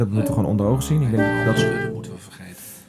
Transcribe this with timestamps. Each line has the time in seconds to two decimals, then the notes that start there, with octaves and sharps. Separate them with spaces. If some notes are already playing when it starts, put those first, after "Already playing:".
0.17 C#4 D4
0.59 C#2
1.17 A#1 D4 G4
1.55 C#3 F3 A3